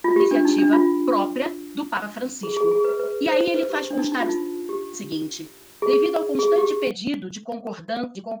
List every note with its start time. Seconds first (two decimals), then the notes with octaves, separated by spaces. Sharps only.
0.04 F4
0.16 G4
0.31 D4
0.45 D#4
0.58 D4
0.73 F4
2.43 G#4
2.57 G#4
2.71 G#4
2.84 B4
3.00 B4
3.28 C5
3.56 B4
3.70 G4
3.90 D4
3.99 D#4
4.12 D#4
4.20 F4
4.29 D#4
4.69 G4
5.82 G#4
6.39 G#4
6.58 G4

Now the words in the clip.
iniciativa própria do Papa Francisco. E aí ele faz constar o seguinte: devido ao constante pedido de, concordan de,